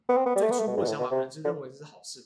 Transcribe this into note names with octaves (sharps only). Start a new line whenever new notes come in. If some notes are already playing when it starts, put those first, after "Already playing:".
B3
C4
B3
G3
A3
B3
A3
B2
G2
B2
A2
B2
C3
D3